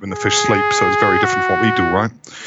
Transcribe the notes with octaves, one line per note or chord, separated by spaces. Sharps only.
G#4
F#4